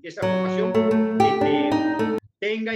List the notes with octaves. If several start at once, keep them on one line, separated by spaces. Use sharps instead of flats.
F#3
A3
A3
G4
D4
D#4
A3